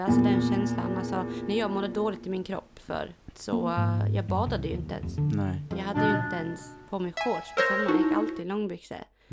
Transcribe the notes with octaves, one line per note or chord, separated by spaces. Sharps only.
E2 A#2
A#3
G#2
F#2
C2
D#2
F1
D3
F2 F3
G#2 B2 D3 F#3 G#3 D4
D#2 A#2 C#3
E5 G#5
A#4 C5 C#5 E6 A#6
D#4 E4 F#4